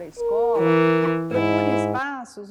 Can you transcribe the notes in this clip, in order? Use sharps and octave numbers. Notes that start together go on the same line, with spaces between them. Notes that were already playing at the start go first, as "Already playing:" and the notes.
A#4
E3
G#2 E4